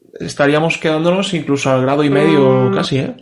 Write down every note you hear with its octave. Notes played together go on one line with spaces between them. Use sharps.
G3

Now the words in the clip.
estaríamos quedándonos incluso al grado y medio casi, ¿eh?